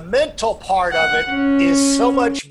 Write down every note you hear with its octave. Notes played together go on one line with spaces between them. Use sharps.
F#5
C#4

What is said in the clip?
mental part of it is so much